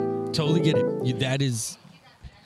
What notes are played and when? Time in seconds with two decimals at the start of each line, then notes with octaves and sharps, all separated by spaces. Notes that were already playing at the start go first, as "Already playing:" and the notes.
Already playing: A2 E3 B3 G4
0.46 C#3 E3 G3 A4
0.60 A4
0.73 B3 B4
0.87 A4
1.01 G4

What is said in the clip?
Totally get it. You, that is